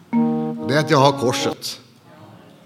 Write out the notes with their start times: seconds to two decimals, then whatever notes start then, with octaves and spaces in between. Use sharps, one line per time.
0.13 D#3 A#3
0.54 D#3
0.95 C#4
1.36 D#3